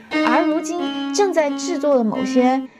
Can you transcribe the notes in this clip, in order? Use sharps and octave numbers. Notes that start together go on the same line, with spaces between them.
D#4
C#4
C#4
C4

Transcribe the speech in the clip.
而如今正在制作的某些